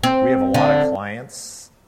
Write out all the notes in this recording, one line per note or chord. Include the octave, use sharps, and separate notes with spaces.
C4
D3